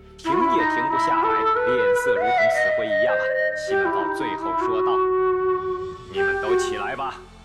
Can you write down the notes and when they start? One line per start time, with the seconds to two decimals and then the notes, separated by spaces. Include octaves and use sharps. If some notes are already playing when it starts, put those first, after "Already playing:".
0.24 E4
0.32 F#4
0.40 E4
0.57 D#4
0.90 E4
1.23 A4
1.55 B4
2.16 E5
2.21 F#5
2.38 E5
2.53 D#5
2.87 D#5
3.08 C5
3.30 D#5
3.68 G4
3.85 E4
4.01 D#4
4.17 D#4
4.39 E4
4.61 F#4
6.14 G4
6.47 F#4